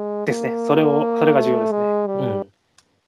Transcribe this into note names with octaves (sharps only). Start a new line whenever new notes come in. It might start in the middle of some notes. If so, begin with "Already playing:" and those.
Already playing: G#3
A#3
A3
G#3
G3